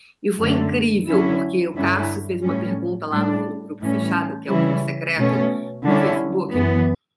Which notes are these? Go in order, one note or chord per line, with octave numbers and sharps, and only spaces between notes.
F#2 D3 A3
D3 F#3 C#4 E4
G2 D3 G3 C#4 E4
A2 G3 C#4
A2 G3 D4
A2 E3 G3 C#4
C#3 E3 G3 C#4 E4
B2 A3 C#4
D3 G3 C#4 E4
F#2 E3 B3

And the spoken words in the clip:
E foi incrível, porque o Cássio fez uma pergunta lá no, no grupo fechado, que é o grupo secreto no Facebook,